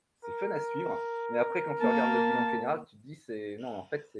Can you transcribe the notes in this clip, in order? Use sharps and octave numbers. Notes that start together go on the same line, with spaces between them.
A#4
A#3 A5